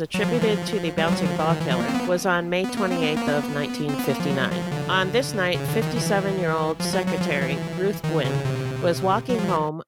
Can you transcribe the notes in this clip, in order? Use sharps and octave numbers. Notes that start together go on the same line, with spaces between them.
F#3
F3
E3
F3
G3
F3
F#3
F3
E3
D#3
E3
F3
A#3
C4
B3
B3
A#3
C4
B3
A#3
B3
C4
B3
A#3
F3
F#3
F3
D3
C#3
D3
D#3
E3
F3
F#3
F#3
F3
E3
D#3
C#3
C3
F#3
F3
E3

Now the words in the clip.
attributed to the bouncing ball killer was on May 28th of 1959. On this night, 57-year-old secretary Ruth Gwynn was walking home